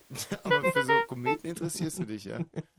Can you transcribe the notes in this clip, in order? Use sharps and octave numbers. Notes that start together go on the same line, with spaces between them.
B4
C5
B4
A#4
A4